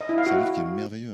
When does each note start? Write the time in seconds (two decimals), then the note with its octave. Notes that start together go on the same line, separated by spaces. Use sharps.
0.01 D#5
0.09 E4
0.18 F5
0.26 F#4